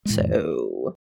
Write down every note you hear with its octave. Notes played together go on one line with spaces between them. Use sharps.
F2 A2 D#3 G#3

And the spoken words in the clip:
So,